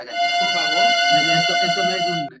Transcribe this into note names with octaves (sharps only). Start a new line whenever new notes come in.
F5 F#6